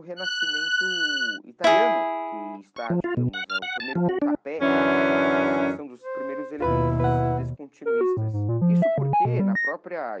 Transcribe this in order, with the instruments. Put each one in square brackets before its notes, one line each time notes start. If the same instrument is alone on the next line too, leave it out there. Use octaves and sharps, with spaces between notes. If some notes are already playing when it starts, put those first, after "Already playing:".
[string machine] F#6
[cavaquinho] E4 G#4
[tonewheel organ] C#6
F3
F4
B2
F#5
F6
F#5
A5
F3
F#4
D4
[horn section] F#2 D3 E3 C#4
[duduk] C5
[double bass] D#2 B2 [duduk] E4 [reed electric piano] F4 B4 B5
[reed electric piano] B4 F#5
[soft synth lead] A#4
F#4
A2
G#2
A#2
F3
E5
C#3
G#5
B2
G3
A#6